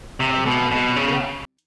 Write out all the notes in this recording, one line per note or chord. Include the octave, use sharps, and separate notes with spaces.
C3
B2
B2
C#3